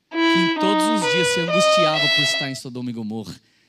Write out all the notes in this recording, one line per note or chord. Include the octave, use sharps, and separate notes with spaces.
E4
D#4
B4
D#5
E5